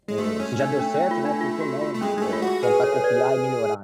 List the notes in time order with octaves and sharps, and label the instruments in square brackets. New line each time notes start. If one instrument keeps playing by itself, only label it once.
[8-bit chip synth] G#3
[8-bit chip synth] A3 [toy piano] F#4
[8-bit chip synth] C#4
[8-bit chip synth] A3 [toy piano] D4
[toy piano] C#4
C#4
F4
D4
F4
F#4
F4
[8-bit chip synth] A3
[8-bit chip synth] G#3 [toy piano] C#4
[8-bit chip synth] G#3 [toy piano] D4
[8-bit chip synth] A3
[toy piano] F4
[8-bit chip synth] F#4 [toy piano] G#4
[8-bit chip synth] G#4 [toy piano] B4
[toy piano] A4 C#5
B4 D5